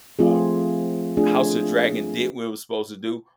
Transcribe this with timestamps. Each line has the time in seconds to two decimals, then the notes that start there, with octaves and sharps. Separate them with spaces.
0.19 F3 A3 C4 F4 G#4
1.17 A3 D4 F4 G#4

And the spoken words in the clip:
uh, House of Dragon did what it was supposed to do.